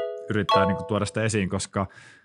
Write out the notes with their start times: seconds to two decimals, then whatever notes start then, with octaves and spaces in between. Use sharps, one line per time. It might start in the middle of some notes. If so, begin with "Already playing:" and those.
Already playing: G#4 B4 E5
0.49 B4 E5 A5 C#6